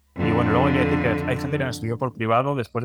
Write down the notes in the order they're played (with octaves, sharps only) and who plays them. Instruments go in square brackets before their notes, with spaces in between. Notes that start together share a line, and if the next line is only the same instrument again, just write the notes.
[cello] F2 D3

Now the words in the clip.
Y bueno, luego hay que decir que hay gente que me escribió por privado después